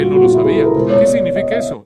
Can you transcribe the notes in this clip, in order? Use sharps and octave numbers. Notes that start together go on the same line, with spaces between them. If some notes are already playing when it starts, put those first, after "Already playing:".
Already playing: A#2 G3 F4 F#4
F#4
F4
E4
G#4
A4
A#4
B2 G#3 C5
C#5
D5
D#5
E5